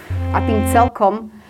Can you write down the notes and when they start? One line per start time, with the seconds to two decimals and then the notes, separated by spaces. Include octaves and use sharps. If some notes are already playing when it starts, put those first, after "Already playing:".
0.10 F#2
0.17 F2 C4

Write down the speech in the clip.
A tým celkom,